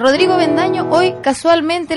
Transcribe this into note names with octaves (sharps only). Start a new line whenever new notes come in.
B2 E3 A3 E4 F#4 G#4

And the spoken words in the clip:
Rodrigo Vendaño hoy casualmente